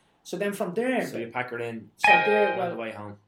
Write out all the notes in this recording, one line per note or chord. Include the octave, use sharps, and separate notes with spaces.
A#4 C5 D#5 G5 G#5